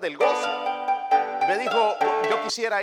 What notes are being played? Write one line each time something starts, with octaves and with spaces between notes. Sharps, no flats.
D3 F3 B3 D5
F5
G5
G5
D3 G3 B3 G5
G5
E5
F5
D3 A3 G5
E5
F5